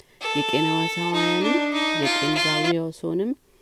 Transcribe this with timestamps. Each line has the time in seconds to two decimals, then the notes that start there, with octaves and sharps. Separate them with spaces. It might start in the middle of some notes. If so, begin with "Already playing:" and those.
0.21 A4
1.13 D#4
1.43 D4
1.73 D#4
2.04 F4
2.34 F4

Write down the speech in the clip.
የቄናዋሳውያንም የቄንዛዊሶንም